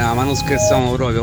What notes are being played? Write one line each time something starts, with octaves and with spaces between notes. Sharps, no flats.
G#5
D#5